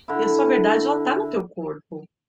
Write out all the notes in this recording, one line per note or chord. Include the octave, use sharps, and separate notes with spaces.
D3 E4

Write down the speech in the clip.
E a sua verdade, ela tá no teu corpo,